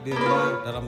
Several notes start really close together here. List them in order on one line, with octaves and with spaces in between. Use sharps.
B3 A#3 B4 F4 C#5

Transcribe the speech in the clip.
di rumah dalam